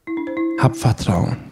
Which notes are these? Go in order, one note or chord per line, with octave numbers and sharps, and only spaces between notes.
E4
D4
C5
E4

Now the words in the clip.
hab Vertrauen.